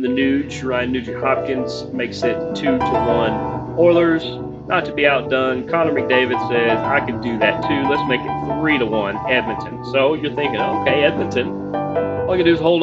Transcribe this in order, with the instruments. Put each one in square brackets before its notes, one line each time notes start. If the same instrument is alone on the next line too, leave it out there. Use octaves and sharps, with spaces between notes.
[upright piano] E1 B4
E2
E1
D3
E1
E2
B1
B2 B4
B2 A4 D5
B1 B4 E5
B1
A4 D5
B2
G1
G2
G1
E3 B4 E5
G1
G2
E1 B4 E5
D2 G5 B5
E1 E5 A5
D3 B4 E5
E1
D2
B1
B2
B2
B1 B4 E5
B1
B2
D2
D3
D3
D2 A4 D5
D2
A4 D5
D3
A1 A4
A2
A4
A1
E3 B4
A1 B4 E5
A2 A4 D5
B1 A5 D6
A2
G5 B5
B1
E3 D5 G5
B1 E5 A5
A2 G5 B5
B1
A2
B1
E3 E5 A5
B1
G5 B5
A2
D2 G5 B5
G5 B5
D3
G5 B5
D3
D2 G5 B5
D2
E5 A5
D3
E1 A5 D6
D2
A5 D6
E1
D3 G5 B5
E5 A5
E1
E5 A5
D2 G5 B5
B1 A5 D6
B2
B2
B1
B1
B2
A5
G1 G5 B5
G2 G5 B5
G1 G5 B5
E3 D5 G5
G1
G2
G1
G2
G1
D3 D5 G5
G1
B4 E5
G2
E1 B4
D2
B4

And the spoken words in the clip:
the Nuge, Ryan Nugent Hopkins, makes it two to one. Oilers, not to be outdone. Connor McDavid says, I can do that too. Let's make it three to one, Edmonton. So you're thinking, okay, Edmonton, all you do is hold